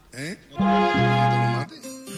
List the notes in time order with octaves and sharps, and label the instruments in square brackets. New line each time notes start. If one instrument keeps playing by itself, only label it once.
[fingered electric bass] G3 [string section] F4 G#4
[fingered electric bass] B2 G3 C#4